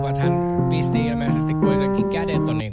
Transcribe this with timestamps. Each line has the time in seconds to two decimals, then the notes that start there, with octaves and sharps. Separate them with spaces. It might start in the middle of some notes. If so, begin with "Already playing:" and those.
Already playing: C#3
0.23 F3
0.58 C3
0.93 A#3
1.28 D#3
1.62 G3
1.98 G3
2.34 D#3